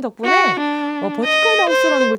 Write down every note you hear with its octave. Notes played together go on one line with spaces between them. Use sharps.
F#4
D4
D#5
C5